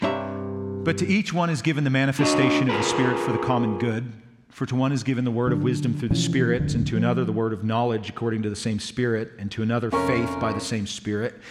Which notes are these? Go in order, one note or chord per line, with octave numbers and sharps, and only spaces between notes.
G2 C3 D4 C#5 E5 A#5
D4 F#4 D#5
F4 G#4 A#4 B4
D3 F#3 D4
B2 E3 F3 C#4
D#1 G#1 F2 D3
F3
F1 C#4 A#4 C#6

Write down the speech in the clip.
But to each one is given the manifestation of the Spirit for the common good. For to one is given the word of wisdom through the Spirit, and to another the word of knowledge according to the same Spirit, and to another faith by the same Spirit,